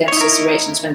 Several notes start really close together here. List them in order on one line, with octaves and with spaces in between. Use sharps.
C#5 D#4 E4 A#4